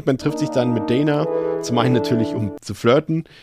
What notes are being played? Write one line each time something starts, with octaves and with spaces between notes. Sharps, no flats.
A#3 D4 D#4
E3 G#4 A4 B4
E3 D4 A4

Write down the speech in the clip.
trifft sich dann mit Dana, zum einen natürlich, um zu flirten